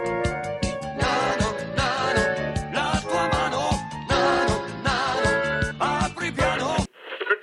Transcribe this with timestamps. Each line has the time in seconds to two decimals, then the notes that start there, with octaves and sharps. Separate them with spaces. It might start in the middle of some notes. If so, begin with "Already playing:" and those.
Already playing: F4 A#4 C#5
0.16 D5
0.29 F#5
0.42 D5
0.59 C#5
0.77 G5
0.94 C#4 E4 G#4 B4 D5
1.21 D5
1.47 C#5
1.65 D5
1.82 D5
1.99 F#4 A4 C#5 D5
2.17 D5
2.34 D#5
2.51 G5
3.03 E4 G#4 C5 C#6
3.20 C#6
3.39 C#6
3.55 G#5
3.73 A5
3.91 A#5
4.08 C#4 F4 G#4 C#5 B5
4.25 B5
4.43 B5
5.13 E4 A4 C#5 E6
5.26 F6
5.39 F6
5.51 F#6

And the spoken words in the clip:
Nano, nano, la tua mano, nano, nano, apri piano.